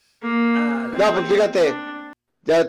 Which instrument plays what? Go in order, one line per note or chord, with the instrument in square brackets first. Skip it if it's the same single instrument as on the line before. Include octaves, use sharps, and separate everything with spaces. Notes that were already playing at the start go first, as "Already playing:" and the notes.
[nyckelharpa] A#3
C4
D4